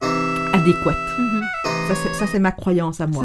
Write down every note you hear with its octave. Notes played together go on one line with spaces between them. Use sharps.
C3 E3 C4 D#4 E5
F#5
E5
C3 E3 A3 C4 D#4 D#5
C#5
D#5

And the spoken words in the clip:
adéquates. Ça, c'est ça, c'est ma croyance à moi.